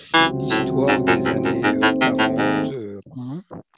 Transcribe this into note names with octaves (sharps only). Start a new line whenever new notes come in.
C#2 C3 E3 F#3 C4
A2
G#2
F#2
E2
F#2
D#2 G#2 D#3 A3 C4
A2
C3
A2
G#2